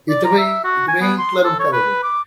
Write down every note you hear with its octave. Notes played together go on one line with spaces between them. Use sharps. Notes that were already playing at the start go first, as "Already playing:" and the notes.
D5
A#5
E5
F#4
G#5
B3
C6
A4
C#5
B4
D6